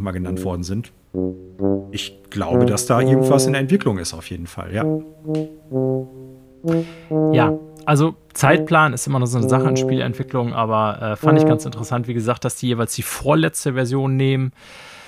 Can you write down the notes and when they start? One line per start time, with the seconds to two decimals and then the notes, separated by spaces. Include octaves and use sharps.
0.22 F#2
1.14 F#2
1.60 G2
2.52 B2
2.98 C3
4.81 D#3
5.27 D#3
5.73 C3
6.65 E3
7.11 D#3
8.48 D#3
9.41 C3
11.24 D#3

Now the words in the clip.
mal genannt worden sind. Ich glaube, dass da irgendwas in der Entwicklung ist, auf jeden Fall, ja. Ja, also Zeitplan ist immer noch so eine Sache in Spieleentwicklung, aber äh, fand ich ganz interessant, wie gesagt, dass die jeweils die vorletzte Version nehmen.